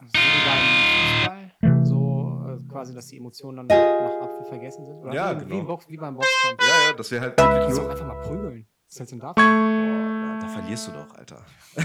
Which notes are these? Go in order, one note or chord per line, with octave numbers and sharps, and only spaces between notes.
D#4 F4
C3 E3 A3
F4 G4 G#4 D#5
C5
B4
C#2 B4 E5
A3 C#6 G#6